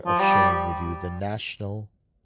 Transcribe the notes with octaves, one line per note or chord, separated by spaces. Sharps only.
F3
G3